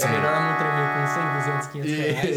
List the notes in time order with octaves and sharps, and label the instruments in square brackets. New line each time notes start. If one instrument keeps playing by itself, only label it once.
[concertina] D4 F#4 D#5 E5 G#5 C#6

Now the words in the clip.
É Sim. É melhor a mão tremer com 100, 200, 500 reais.